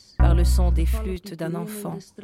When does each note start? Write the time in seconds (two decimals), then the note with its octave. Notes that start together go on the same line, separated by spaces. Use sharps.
0.20 B1